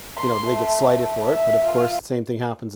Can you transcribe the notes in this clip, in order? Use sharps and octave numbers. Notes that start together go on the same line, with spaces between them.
C6
A3
A3
E5
F4